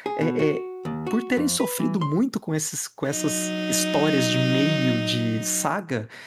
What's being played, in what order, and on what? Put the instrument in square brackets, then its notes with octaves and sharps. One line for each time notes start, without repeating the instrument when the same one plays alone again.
[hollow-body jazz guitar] G#4
B2
F#4
D#2
F#4
F2
B4
E3
C6
[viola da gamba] F#3 D#4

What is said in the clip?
é, é, por terem sofrido muito com, esses, com essas histórias de meio de saga,